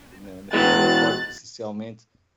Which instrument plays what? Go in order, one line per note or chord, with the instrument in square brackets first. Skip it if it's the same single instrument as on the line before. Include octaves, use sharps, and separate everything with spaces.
[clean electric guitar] B2 E3 G#3 [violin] F#6 A6